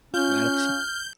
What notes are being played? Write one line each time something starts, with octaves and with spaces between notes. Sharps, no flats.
C#4 F4 F6 G6